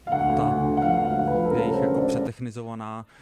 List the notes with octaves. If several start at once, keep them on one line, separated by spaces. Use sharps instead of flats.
F5
D2 F#5
D2
D2
D2
F#5
F3 F5
D2
F5
D2
B4
F3
A4
C#3 A#4
C#3
C5
D2
D5